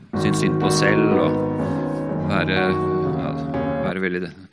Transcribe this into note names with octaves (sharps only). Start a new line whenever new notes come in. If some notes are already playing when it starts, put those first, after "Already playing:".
G#1 G#2 D#3 F#4
G#1 G#2 D#3 F#4
D#4
G#1 G#2 D#3 B3
G#1 G#2 D#3 C#4
F#1 F#2 D#3
F#1 F#2 D#3 F#4
D#2 C#3
D#2 C#3 C#4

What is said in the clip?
synes synd på oss selv og være, ja, være veldig